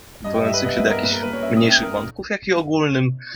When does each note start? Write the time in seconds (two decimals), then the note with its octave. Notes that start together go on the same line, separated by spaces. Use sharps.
0.24 G2 D#5
0.34 G5
0.44 G3 E5
0.54 B4
0.64 B3 D#5
0.77 E5
0.84 G2
0.90 A#4
1.03 A#2 B4
1.13 A#4
1.23 A#3 B4
1.33 C#5
1.42 C#4 E5
1.57 D#6
1.62 A#2
1.69 G5
1.83 G2 A#4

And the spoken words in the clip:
odwołującym się do jakichś mniejszych wątków, jak i ogólnym,